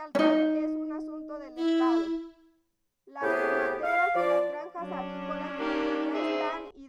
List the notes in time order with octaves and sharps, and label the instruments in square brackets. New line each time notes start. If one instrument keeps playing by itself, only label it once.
[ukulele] C#4 D#4
[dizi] E4
[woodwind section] A2 C3 B3 G4 G#4
F5
F3 D5
[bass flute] F#3 [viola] C#4 D4
[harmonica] A#3 G4 [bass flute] D#4
[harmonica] G#4 C5 E5